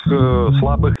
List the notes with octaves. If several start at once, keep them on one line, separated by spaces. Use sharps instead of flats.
E3 A3 C#4
B2 C4
D#2 G3
C#3
C2 A3
D1 A2 E3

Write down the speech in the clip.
э, слабых